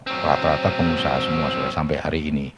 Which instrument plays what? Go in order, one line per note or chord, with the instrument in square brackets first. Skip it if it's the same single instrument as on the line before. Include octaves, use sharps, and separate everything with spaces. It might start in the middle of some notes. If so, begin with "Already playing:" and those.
[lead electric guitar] F#3 C4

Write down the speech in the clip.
Rata-rata pengusaha semua sudah sampai hari ini.